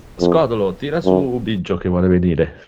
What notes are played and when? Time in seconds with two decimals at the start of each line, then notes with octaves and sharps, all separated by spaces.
0.20 F2
1.05 F#2